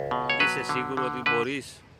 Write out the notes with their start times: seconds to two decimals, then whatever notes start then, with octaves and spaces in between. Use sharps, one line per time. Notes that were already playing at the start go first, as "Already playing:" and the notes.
Already playing: C#2
0.11 B2
0.30 C#5
0.40 F#3 B4
0.69 D3
0.97 D3
1.26 D3 B4